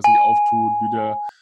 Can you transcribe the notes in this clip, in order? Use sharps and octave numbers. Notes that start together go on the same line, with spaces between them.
G#5